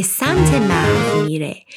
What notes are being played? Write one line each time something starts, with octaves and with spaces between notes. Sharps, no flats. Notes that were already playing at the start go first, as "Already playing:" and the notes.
C#3
D#2 D#3
C#3
C#3
F2 F3
G#2 G#3
A#2 A#3
G#3